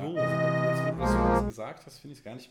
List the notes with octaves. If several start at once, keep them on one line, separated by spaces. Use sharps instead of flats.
C3 E3 D#5
B1 F3 G#3 A#3